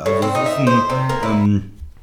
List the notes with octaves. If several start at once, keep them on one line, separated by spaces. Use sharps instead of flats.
A2
C4
D#4
E5
C5
C3
A#3
E4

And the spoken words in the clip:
Also es ist ein ähm,